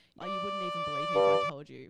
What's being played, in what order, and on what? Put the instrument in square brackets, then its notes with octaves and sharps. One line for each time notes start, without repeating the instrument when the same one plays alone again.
[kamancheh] D5
[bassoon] G2